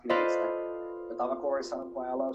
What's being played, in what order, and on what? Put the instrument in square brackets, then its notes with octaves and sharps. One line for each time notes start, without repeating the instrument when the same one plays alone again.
[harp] F4 A4 B4 C5 D5 D#5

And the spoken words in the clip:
clientes, né? Eu estava conversando com ela